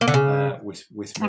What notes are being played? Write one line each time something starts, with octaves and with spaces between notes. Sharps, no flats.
A#3
D3
C#3